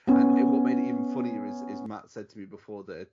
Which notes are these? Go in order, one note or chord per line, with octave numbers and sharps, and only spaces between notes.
B3 C#4